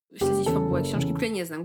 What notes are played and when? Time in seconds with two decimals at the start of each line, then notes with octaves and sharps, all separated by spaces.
0.21 F#1 G4
0.46 E2 C#3 A4
0.71 F#1
0.95 E2 C#3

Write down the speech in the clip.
śledzić fabułę książki, której nie znam.